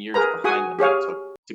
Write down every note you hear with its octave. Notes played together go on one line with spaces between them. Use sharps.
G#4 A#4 B4 A#5
F#4 G#4 F#5 G#5 D#6
G4 G#4 C#5 F5